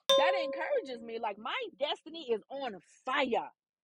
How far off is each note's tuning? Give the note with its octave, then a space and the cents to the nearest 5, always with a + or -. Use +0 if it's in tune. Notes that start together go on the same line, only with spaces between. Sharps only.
C#5 -30 C6 +0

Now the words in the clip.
that encourages me. Like my destiny is on fire.